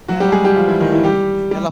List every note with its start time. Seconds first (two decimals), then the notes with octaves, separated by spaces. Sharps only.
0.08 F#3 F#4
0.20 G3 G4
0.32 G#3 G#4
0.44 G3 G4
0.56 F3 F4
0.68 E3 E4
0.80 D#3 D#4
0.92 E3 E4
1.04 G3 G4
1.51 G3